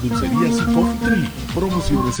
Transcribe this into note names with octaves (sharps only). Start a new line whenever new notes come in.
A#3
C4
A#3
A#3
A#3
G3
G3
G3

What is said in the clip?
dulcerías y Coffee Tree. Promociones